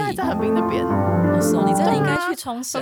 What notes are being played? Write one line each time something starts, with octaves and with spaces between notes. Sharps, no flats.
F2
A3
F4
F4
G2
F3
D4
A3
G3
G3
D3